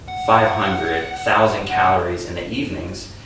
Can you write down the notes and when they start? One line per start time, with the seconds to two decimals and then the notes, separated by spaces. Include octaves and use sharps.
0.08 F#5
1.70 B1 F#5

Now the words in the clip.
500, 1,000 calories in the evenings.